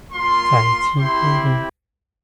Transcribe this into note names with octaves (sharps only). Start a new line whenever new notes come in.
A#3 F4 C6
C4 E4 G4 C6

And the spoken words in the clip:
在基督里，